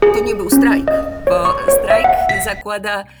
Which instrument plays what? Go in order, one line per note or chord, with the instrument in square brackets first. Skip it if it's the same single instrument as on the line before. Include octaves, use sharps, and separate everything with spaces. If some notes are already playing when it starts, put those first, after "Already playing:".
[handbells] G#4
C#4
D#5
C#5
C#6
C#5
E5
F#5
B6